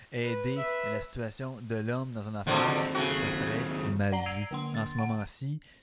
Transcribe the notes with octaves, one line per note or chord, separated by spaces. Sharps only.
B4
B4 E5
D#2 B2 D3 F3 C4
C#3 A3 F#4
D5 F#5 A#5 C7 F#7 G7
E6 G#6 C7 D7 D#7 F7
D3 A#3 C6
A6
F#5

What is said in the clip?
aider la situation de l'homme dans une affaire, ça serait mal vu. En ce moment-ci,